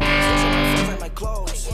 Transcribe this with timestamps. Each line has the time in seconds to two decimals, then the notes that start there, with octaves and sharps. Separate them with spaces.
0.02 D3 G3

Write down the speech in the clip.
Switching my flows like my clothes.